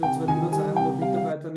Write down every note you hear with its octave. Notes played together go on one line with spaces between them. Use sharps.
C3 G5
D#3 G#5
G3 G#5
C3 G5
G3 F5
F5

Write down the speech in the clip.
unseren über 200 Mitarbeitern